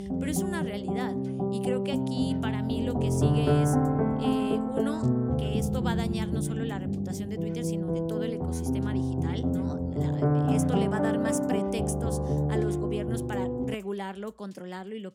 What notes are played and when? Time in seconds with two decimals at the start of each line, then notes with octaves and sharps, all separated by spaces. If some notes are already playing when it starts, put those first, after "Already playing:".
Already playing: G3
0.10 F2
0.36 G3
0.61 G3
0.88 G3
1.13 C3
1.39 G3
1.65 G3
1.92 C3
2.17 F2
2.44 C3
2.69 F1
2.95 F1
3.21 D3
3.47 D3
3.73 C4
3.99 A3
4.24 C4
4.51 A3
4.77 A3
5.02 B2
5.28 D2
5.55 E1
5.81 F3
6.07 F3
6.32 D3
6.58 C4
6.85 G2
7.10 G3
7.37 E3
7.62 E3
7.88 E3
8.14 B3
8.40 E2
8.66 C3
8.92 C3
9.18 E2
9.43 F2
9.69 F2
9.96 D3
10.22 D3
10.47 F2
10.73 G3
10.99 D4
11.26 D4
11.51 G3
11.78 D2
12.03 D2
12.29 D3
12.55 F4
12.81 B3
13.07 B2
13.33 B3
13.59 C3